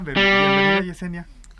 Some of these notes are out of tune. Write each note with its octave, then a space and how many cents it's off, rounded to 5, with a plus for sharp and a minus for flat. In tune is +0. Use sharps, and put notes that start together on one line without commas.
G3 +0